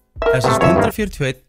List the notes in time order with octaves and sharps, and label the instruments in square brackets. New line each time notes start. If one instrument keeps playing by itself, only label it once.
[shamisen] A#4 E5
[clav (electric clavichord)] C3 A3 [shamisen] G3 B3
[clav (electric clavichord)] F2 C#5 [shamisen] E3 E5
[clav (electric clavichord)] G2 D#3 A#3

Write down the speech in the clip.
eða sem sagt 141